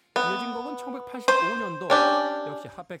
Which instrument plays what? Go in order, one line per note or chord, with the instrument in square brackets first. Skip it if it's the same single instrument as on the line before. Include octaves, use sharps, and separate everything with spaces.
[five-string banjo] B3
[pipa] C5
[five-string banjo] C#4 D4 G4